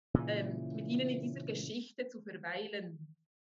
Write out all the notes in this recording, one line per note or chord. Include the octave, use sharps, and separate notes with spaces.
A#2 C#3 E3